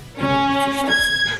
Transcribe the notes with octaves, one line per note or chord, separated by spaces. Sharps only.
C#4
G#6